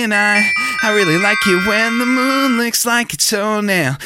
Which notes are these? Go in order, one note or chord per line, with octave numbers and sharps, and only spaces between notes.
B6
D7
D#6
G6
C#6
C7
F6
G6
C7
C7
E6